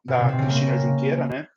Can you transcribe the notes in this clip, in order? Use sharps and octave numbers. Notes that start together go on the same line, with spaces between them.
B2
C3
C4
C#3
A#3